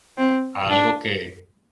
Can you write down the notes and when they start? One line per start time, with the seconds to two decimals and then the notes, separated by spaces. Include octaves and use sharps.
0.18 C4
0.70 D4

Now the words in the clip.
a algo que